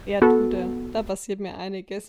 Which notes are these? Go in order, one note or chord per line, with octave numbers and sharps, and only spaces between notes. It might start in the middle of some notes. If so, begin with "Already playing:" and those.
B3 F#4 A4